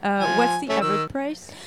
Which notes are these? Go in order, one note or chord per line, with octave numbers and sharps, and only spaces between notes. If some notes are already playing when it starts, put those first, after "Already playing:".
F3 G#5
A3 C#4
D#3 E6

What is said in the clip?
Uh, what's the average price?